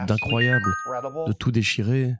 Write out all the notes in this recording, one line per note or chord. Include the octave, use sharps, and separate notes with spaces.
D#7
F7
A#6
G6
D#6